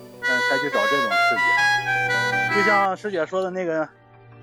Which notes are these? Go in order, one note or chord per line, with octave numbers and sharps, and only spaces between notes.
B4
C#5
F5
B5
G#5
G5
B4
G5
E4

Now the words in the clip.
嗯，才去找这种刺激。就像师姐说的那个，